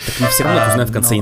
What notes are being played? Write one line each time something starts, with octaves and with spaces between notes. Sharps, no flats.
C5 D5 E5
D#5
D5 E5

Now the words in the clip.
Так мы все равно а, узнаем в конце но...